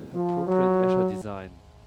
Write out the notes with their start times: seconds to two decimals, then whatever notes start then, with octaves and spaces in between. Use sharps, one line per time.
0.14 F3
0.47 F#3